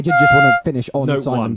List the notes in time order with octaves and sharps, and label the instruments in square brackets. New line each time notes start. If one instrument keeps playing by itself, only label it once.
[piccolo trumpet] F5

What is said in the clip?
did just want to finish on Note Simon one.